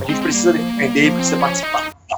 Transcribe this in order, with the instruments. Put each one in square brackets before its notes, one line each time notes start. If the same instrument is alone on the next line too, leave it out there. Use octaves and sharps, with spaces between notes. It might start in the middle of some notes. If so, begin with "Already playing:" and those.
[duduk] G#3 [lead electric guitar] C4
[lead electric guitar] C4
[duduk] G3 [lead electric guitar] A#3
[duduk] F3
G3
F3
[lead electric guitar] C4
C#4
D#4